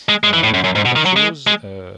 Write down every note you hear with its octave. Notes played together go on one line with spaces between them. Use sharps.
G#3
G#3
E3
A2
F#2
F#2
G#2
B2
D#3
F#3
G#3
G#3